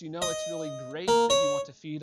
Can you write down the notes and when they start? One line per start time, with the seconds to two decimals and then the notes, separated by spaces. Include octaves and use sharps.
0.22 D#5
1.08 A#3
1.30 C#5